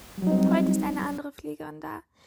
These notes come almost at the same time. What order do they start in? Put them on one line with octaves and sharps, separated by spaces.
G3 F#3 D#4 C4